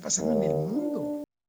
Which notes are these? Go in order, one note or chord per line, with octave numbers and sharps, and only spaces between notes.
D#2
D4